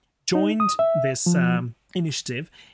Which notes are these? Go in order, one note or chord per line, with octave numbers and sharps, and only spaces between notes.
D#4
D#6
E5
F3